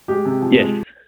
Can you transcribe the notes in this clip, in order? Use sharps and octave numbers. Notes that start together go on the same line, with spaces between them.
G#3 G4
C3
F3
G#3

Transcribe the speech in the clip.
Yes,